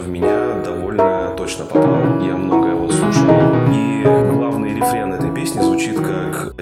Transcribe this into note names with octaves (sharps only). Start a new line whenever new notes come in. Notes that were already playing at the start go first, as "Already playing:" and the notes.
D#4 F#4 G#4 B4 D#5
C#4 E4 A#4 E5 A#5 C#6
D#3 F#3 D#4 F#4 A#4 C#5 G#5
C#3 E3
B2 D#3
C#3 E3
E4 B4 F#5 A#5 C#6
D#3 F#3
E3 G#3
C#3 E3
B2 D#3 E4 G#4 D#5 A#5
C#3 E3
B2 D#3
C#3
C#3 C#4 G#4 D#5
B2
C#3
B4 F#5 B5
C#3 E3
E4 B4 F#5
D#3 F#3